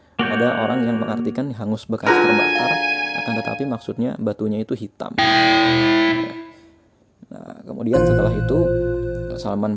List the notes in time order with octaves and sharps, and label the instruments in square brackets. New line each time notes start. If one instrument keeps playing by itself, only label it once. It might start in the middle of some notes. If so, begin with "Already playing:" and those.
[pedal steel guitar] A#3 F#4 C#5 G6
[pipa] D3 F#3 A#4 [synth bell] F4 G#4 B4 [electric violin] G#5
[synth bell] F5 A#5
[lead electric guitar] E4 G5
[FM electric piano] A1 A#2 E3 F4 C5 F#6